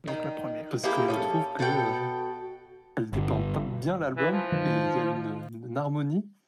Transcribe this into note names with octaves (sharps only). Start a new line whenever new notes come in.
D#3
A#3 E4 G4 G#4
C#4 G4 A4
B2 A4 F#5 G5
G1
E3
F3
D#3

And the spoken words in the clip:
Donc la première. Parce que je trouve que euh, elle dépeint pas bien l'album et il y a une, harmonie